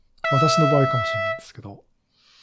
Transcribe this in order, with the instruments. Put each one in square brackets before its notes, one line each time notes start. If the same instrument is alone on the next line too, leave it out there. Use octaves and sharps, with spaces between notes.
[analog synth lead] E5